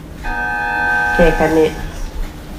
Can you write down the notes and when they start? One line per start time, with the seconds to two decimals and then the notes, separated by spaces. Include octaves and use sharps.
0.24 B3 D#4 G#5 A5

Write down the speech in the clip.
teekani